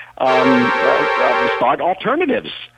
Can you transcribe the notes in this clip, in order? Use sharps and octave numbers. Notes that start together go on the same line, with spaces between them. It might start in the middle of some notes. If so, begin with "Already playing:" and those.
G4 A4 A#4 C5 C#5 G5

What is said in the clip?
um, uh, uh, start alternatives.